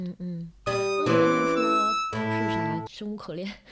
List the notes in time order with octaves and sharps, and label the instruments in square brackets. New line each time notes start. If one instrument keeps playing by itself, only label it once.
[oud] G3 [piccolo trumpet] D#6
[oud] E3 C4 C#4 [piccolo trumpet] D6
[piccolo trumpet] E6
[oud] A2 [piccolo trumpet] E4